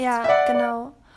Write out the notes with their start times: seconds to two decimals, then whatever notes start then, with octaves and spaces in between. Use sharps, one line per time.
0.24 E5
0.29 D5 F#5
0.55 D5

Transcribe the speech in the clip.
Ja, genau.